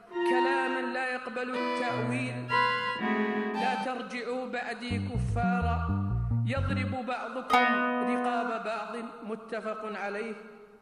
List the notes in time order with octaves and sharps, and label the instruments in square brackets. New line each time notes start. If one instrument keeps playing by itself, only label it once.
[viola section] F4 A#5
[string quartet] B3 E4 B4 D5
B2
B4 B5 C6 F6 G#6
G#3 A3 C4 E4 F#4 G#4
G3 G5 A5
[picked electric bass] G2
B1
G#1
F#3
E2
G2
A#1
A#2
F#1
G2
[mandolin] B3 F4 D#5